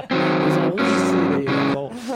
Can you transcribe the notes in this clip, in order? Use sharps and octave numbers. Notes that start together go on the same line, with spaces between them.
D#3 F#3 C4
G#2 F#3 C#4
C#3 E3 G#3 C#4